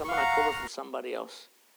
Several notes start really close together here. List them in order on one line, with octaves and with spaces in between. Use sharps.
C#6 F5 F#5 A#5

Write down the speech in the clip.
I'm going to cover for somebody else.